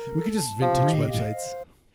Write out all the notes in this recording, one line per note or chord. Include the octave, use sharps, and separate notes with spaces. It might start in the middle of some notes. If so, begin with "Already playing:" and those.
Already playing: A#4
A4
A5
F3 G4
D#5
F5
C5